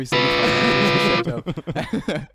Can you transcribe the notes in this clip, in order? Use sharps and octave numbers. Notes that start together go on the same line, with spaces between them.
F4 B4